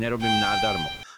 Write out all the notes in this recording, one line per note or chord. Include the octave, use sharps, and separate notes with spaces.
G5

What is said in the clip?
nerobím nádarmo.